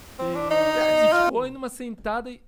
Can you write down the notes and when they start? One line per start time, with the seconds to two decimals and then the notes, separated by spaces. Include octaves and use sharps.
0.19 C4
0.35 D4
0.50 D#4
1.12 F4